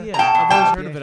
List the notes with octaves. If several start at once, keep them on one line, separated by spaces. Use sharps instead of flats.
A#5
B2 G5 A5
B2
G3 G5 A5